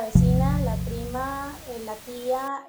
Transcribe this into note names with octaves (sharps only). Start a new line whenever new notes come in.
G#1 D#2 C3 F3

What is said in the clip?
vecina, la prima, eh, la tía